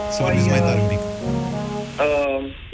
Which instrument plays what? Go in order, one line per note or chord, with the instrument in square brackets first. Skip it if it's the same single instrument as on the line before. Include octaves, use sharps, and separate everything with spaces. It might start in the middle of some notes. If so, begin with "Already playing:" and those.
Already playing: [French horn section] G#3
[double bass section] G#1 G#2 F#3
[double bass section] C#2 C#3 F3 A#3 [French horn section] F#3
[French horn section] G#3